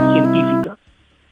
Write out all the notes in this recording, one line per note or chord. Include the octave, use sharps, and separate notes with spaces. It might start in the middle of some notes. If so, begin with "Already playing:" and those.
Already playing: C2 C3 D#4
E4